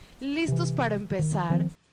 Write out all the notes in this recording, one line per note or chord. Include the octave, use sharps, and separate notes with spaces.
C3 E3
D#3
D#3 F3 C4